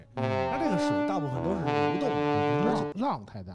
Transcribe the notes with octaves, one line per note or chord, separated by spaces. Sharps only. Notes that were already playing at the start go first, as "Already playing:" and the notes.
C3
D4
E2
D3
D3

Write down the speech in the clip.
嗯。它这个水大部分都是流动的，这这浪浪太大。